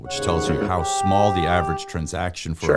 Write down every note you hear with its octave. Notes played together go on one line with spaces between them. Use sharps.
D#2 G#2 C#3 C#5 F#5
G4